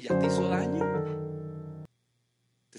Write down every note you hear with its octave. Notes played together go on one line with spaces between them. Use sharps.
F#2 D3 F#3 C5
A#4
A#4
F#2 D3 F#3
A#4
D#3 A4